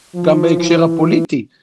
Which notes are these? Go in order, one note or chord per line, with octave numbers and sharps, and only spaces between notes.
F3
E3